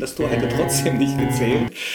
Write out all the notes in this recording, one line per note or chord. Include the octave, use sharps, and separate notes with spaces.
B2
A#2
B2
C#3
B2
A#2